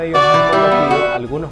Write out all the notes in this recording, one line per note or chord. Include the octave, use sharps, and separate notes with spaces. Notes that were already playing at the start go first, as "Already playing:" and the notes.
F#4 D5
E3
G3 E5
B3
F#4